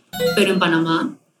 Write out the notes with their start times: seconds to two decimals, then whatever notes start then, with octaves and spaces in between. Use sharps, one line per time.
0.13 F#5
0.20 B4
0.26 F5